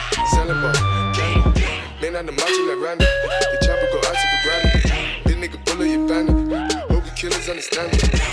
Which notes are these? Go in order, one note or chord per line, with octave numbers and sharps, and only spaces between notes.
B1 A#5
D3 F6
G2 D6
F#4
C#5
C#5
C5
G5 G6 B6
E5
D#4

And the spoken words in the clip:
selling ball, candy. On the macho like Randy, the chopper go out to for granted. This nigga bullet, you bandit. Hope you killers understand it.